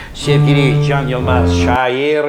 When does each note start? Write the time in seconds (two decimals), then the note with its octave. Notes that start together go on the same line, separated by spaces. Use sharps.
0.24 D3
1.20 F2